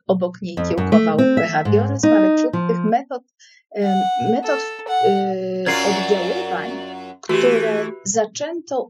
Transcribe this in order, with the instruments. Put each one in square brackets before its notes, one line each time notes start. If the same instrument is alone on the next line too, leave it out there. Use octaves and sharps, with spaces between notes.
[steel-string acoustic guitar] F2
F#2
A3
C4
E5
G#2
D#4
F3
[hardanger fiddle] F#5
A4
F#5
[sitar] F#2 F#3 F4 [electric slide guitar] D5 [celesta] G#6 C7
[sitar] E3 [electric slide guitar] A3 [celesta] F#4 G4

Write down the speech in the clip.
obok niej kiełkował behawioryzm, ale wśród tych metod, metod y, oddziaływań, które zaczęto